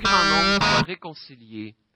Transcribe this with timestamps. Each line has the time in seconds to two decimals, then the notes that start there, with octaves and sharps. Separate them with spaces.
0.05 G3
0.61 D#2 G#3